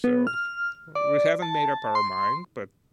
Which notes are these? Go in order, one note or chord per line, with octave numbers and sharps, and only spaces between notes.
B3
F6
D5
A5
C6